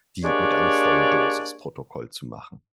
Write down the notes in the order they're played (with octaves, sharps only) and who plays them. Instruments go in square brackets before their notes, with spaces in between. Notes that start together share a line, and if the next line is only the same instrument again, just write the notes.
[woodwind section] G#3 A#3 D4 G4 C#5 D5